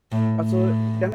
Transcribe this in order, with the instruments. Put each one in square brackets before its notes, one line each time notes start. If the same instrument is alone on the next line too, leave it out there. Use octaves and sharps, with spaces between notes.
[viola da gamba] A2
A2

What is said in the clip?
Alltså den